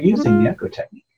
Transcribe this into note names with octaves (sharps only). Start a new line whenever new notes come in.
D4
G#3
D4
F4